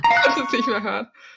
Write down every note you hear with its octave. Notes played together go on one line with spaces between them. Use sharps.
A#5
F5
F#6
C#6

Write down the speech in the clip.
kannst es nicht mehr hören.